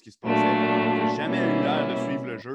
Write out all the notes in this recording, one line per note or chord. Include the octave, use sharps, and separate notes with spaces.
A#2 F#3 A3 D4
B2 G3 A#3 C#4 E4